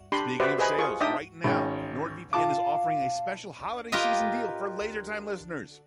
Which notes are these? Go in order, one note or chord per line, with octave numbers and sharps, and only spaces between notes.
D4 G4 B5 C6
F#4 G4 B4 C5 D5 E5
G#4 B4 C5 D#5 G#5 B5
F4 G#4 C#6
D4 D#4 D5 E5 G5 D#6
G#1 C#4 G5
F4 F5 A5 D6
F4 G4 A#4 B4 D#5